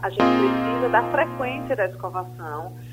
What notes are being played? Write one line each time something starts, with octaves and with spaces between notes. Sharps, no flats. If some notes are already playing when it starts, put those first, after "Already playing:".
A#3 C4 D#4 F4 G#4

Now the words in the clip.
A gente precisa da frequência da escovação